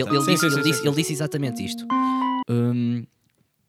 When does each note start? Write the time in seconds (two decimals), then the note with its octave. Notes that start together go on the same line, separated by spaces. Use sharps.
0.10 D#4 D#6
0.40 F6
0.54 A4
1.00 F#4
1.45 A#3
1.90 C4 C6
2.22 B5